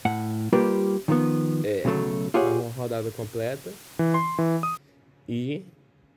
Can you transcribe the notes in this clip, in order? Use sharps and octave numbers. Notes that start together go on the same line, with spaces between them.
A2 F#5
G3 A#3 F4 G4 B4 D5
D#3 F3 B3
B1 C#3 F#3 A3
F4 G4 G#4 C#5 E5 F#5
E3
C6
E3
D#6